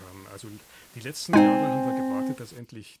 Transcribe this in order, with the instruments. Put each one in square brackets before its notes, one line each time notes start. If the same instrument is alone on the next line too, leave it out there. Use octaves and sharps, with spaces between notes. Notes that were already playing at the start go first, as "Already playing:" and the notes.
[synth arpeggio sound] G#3 D#4 [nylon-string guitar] C4 G#5